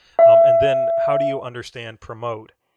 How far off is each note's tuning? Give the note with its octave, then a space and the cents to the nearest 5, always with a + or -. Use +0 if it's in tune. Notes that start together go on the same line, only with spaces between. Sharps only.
E5 +25